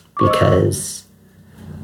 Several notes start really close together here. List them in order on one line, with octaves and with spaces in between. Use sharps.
D6 C#6 C5 D#5 E6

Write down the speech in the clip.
because